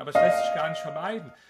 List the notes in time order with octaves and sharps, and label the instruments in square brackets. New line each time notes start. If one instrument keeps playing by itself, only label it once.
[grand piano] D#5 F5